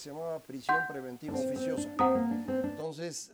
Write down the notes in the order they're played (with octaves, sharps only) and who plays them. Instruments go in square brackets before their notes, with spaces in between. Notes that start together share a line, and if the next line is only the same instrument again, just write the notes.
[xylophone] F#5 C6 G6
[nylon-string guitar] D4
C4
C4
D4
[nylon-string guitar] C4 [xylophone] F#5 A#5 D#6
[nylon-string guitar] A#3
D4
C4
D4